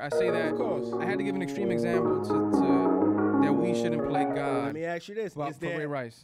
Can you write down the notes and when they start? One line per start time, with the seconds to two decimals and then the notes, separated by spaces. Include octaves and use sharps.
0.12 A#2 A#4 D#5
0.28 G#4 C#5
0.44 D#4 G#4
0.60 C#4 F#4
0.92 C#4 F#4
1.09 C#3
1.57 A#2
1.94 F#4
2.05 G#2 D#4 G#4
2.30 D#4 G#4
2.54 F#2 C#4 F#4
2.69 C#4 F#4
2.85 D#4 G#4
3.01 G#2 D#4 G#4
3.18 F#4 A#4
3.34 C#4 F#4
3.50 A#2 C#4
3.99 C#3 G#4 C#5
4.15 C#5 F#5
4.30 A#4 D#5
4.47 G#4 C#5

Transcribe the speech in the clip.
I say that Of course. I had to give an extreme example to to that we shouldn't play God. Let me ask you this: for- Is there, Ray Rice.